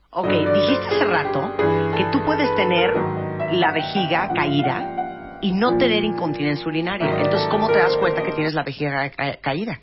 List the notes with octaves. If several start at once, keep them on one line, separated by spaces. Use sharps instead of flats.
G2 D3 F#3 D#5
D5
C5
G#4
G4
G2 E3 G#4
A4
A4
B4
A4
A#4
G#2 D#3 F#3 D#5
D#5
E5
F#5
G5
G5
G5
G#2 F3 F#5
F5
F5
F#5
G5
F#5
A#2 F3
G#2 D#3 F#3 E5
D#5
D5
A4
G4
A#4
C5
C5
D#5